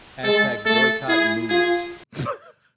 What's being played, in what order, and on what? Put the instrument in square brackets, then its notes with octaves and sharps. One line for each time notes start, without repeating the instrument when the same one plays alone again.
[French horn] G#3 [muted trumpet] A4
[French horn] A3 [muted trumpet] A4
[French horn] E4 [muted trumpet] G#4
[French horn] F4 [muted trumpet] G#4